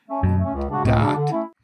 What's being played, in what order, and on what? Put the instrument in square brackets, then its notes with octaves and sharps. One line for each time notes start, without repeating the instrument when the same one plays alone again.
[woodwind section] A3 C#4
[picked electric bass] F#2 [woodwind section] B2
[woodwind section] A3 C#4
C#2
C#3 G#3 D4 F#4
[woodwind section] C#2 [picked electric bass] A2
[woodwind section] C#3 G#3 D4 F#4
D3
A3 C#4 E4